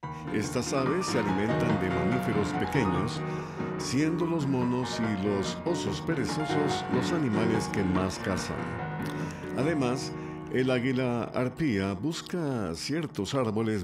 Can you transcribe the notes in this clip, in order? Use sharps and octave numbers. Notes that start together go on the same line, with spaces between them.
D#2 B5
D3 F3
D#2
D3 F3
D#6
A#1 D6
D6
G#2 F3
A#5
F1 G#5
D#2 D#3 F#3 D#5
B1 F5
B2 F#3 F5
F#1 F5
F2 D3 F3
F1 F#5
G#5
D#2 D3 F#3 A#5
D#6
D#2 D6
D#3 F#3
F#1
F#2 D#3 F#3
D2
D3 F#3
F#1 B5
F2 F3
A#1 B5
A#5
A#2 F#3 G#5
D#5
B1 F5
A#2 F#3
F2 D#5
D3 F#3 A#5
D#2
D3 F3
A#1 G#5
F5
G#2 D#3 F#3 F#5
F#1 F#5
F#2 D3 F#3
F#1
F2 D#3 F#3
D#2 G#5
D3 F3
A#1
A#2 F3
F1
F2 F3
G#1 F#5
F#2 D3 F#3
F2
D3 F#3
D#2 F5
D#3 F#3 F#5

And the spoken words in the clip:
Estas aves se alimentan de mamíferos pequeños, siendo los monos y los osos perezosos los animales que más cazan. Además, el águila arpía busca ciertos árboles